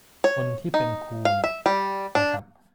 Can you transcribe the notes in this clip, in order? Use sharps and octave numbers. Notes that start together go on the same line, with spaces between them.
C#5
D#4
F5
E5
G3
D4